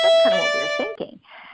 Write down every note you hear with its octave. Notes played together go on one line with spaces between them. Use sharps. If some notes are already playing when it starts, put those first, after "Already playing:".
Already playing: E5
D5